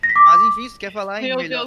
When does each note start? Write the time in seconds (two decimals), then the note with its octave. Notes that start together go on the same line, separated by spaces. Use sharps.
0.03 A#6
0.10 B6
0.16 D6